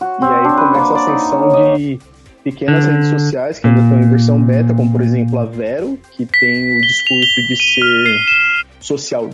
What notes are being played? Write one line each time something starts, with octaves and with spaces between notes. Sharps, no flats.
F#4
C4
D4
B4
A#3
D5
D#4
C#5
D#5
D3
A#2
B6
G7
F7
G7
D#7
F6
C7
E7